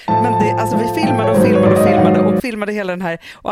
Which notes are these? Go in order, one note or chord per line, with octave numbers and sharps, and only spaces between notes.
A2 F3 A3 A5
A5
A2 F3 A3 G#5
A2 F3 A3
A2 F3 A3 G5
C#5
G#2 D#3 F#3 C5
B4
C#5
G#2 D#3 F#3 D5
D#5
F5
G#2 D#3 F#3 F#5